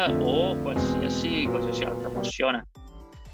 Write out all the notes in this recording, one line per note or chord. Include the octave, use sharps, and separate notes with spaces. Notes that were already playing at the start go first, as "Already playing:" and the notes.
F2 D3 F3 A3
E2 B2 G#3 C4
A#2 F#3 B3
B2 G3 A#3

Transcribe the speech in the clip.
o qualsiasi, qualsiasi, altra passione.